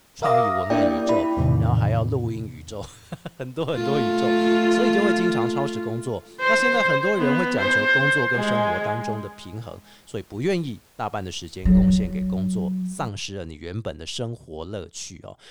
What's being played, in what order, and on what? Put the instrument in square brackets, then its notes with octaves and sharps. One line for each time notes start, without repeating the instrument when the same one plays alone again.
[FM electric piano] A#4 E5 F5 D6 D#6 A#6
A#3 D4 E4 G4 D5 G5
E4 B5
E2 A2 C3 D#3
[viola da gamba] A3 F4
[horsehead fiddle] C5
B3
C5
G#3
[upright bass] F#3